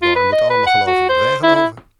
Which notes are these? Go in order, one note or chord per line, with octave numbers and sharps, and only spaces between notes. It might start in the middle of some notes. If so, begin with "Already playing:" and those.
F4
B4
D#5
B4
F#5
F#4
C5
E4
E4